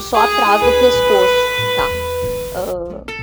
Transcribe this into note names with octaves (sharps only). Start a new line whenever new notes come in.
G#4
B4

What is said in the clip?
só atrás do pescoço, tá?